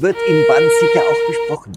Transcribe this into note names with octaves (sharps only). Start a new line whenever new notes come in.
A#4